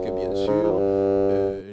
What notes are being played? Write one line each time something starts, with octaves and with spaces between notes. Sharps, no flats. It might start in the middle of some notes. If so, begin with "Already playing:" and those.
Already playing: F#2
G2
G#2
G#2
F#2
G2